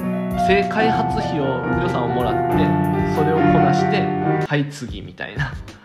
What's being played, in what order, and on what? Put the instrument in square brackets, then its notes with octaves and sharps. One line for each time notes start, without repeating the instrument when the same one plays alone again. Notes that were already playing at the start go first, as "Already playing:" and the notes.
Already playing: [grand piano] B2 F#3 C#5
E5
F5
E2 C3 F3 F#5
D5
A#4
E2 C3 F3 A#4
G4
F#4
F4
F#2 D3 F3
G4
F#4
G2 D3 F#3 F4
F#4
G4
D#3 G3 F#4
G4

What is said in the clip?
開発費を予算をもらってそれをこなしてはい次みたいな。